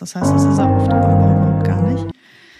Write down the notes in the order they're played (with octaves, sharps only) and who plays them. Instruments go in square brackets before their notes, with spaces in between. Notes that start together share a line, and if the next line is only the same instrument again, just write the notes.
[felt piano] G1 [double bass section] C#4
[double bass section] G1 G2 D#3 [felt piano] C4
[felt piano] A#3 C4 F5
[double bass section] E3